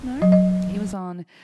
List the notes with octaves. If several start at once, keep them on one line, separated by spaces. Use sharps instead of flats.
F#3 D#5
D#5